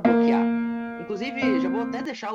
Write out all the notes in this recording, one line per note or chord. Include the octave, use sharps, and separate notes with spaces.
A#3
C4